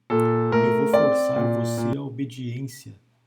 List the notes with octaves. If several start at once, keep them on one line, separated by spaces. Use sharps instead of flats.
A#2 A4
A3 A#4
C4 D5
A#2
A#2